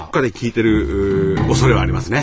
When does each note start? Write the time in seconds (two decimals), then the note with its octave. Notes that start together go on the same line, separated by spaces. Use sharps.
0.68 C#2
1.11 E2
1.37 C2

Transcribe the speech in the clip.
どっかで聞いてる、恐れはありますね。